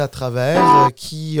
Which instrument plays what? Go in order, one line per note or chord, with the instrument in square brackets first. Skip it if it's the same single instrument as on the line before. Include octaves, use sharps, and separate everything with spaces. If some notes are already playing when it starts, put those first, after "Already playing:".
[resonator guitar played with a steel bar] E3 G3 B3 D4